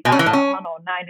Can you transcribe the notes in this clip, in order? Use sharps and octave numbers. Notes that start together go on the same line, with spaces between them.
B2
C#4
E3
A2
C#4